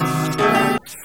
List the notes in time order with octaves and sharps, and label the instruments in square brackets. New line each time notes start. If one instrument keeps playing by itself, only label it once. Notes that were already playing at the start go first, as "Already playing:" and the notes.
Already playing: [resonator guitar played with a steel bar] C3 D#3 F#3
B2 F#3 A3 G#4
G4